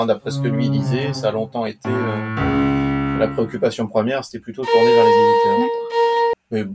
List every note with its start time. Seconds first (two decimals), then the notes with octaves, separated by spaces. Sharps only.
0.22 C#3
0.78 C3
1.85 A2
2.37 C#2
4.64 A#4
5.91 A#4